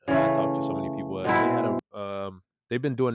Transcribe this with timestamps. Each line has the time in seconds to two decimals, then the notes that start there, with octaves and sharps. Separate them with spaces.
0.08 C#3 E3 A3
1.25 B2 G#3 C4 E4